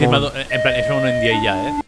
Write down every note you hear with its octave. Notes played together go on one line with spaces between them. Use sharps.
D#5
D4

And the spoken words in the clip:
firmado, eh, en plan, he firmado un NDA ya, ¿eh?